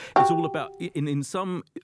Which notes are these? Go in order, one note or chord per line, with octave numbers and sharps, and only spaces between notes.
F#4 G4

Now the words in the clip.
It's all about in in some